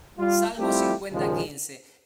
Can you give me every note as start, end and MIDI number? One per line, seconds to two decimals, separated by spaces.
0.18 0.45 55
0.18 0.45 65
0.59 0.93 55
0.59 0.93 57
0.59 0.93 60
0.59 0.93 64
0.59 0.93 65
0.59 0.93 67
1.12 1.41 39
1.12 1.41 46
1.12 1.41 49
1.12 1.41 53
1.12 1.41 56